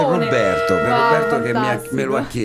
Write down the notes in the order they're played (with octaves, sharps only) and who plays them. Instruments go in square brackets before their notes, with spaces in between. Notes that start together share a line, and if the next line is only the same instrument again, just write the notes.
[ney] A#4 [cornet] E5